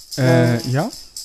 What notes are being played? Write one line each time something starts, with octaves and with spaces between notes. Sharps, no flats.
E3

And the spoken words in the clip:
äh, ja,